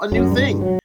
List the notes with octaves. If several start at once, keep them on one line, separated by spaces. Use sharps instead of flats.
F#2 F#3
G2 B2 G3
F#3